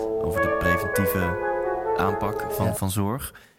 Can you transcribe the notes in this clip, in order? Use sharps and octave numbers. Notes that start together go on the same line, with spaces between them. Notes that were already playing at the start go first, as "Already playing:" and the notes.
Already playing: A2
A2 C#5
D5
C#5
C#5
G#3
B4
F3 B4
G#4
A2 F#4
A4
A2 G#4
G#4
G#3